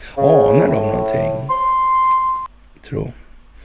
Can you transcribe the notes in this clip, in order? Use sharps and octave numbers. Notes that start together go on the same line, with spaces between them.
C#3
A2
C6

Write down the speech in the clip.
Anar de någonting? Tro.